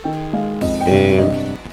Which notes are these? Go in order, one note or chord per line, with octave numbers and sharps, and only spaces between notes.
D#3 G5
G#3 F5
F2 D#5
G5
C3
G2 D#5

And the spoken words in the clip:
Eh,